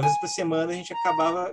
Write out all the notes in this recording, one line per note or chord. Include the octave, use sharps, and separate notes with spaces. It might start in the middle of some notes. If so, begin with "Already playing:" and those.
G#5
A#5